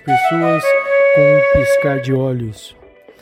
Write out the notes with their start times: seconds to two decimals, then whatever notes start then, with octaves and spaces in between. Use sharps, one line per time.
0.08 F#5
0.24 E5
0.41 D#5
0.62 C#5
0.85 C#5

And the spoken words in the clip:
pessoas com um piscar de olhos.